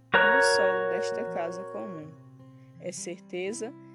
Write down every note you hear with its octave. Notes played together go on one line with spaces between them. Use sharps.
F#4 A#4 C#5 A#5 F#6